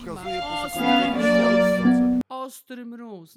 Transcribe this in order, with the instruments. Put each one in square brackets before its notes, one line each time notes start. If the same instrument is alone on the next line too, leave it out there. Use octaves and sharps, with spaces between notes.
[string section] F5
B3 C#4 F5
F#3 A#3 D5
[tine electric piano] B3